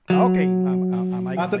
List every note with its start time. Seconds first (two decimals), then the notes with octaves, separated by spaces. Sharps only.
0.10 F#3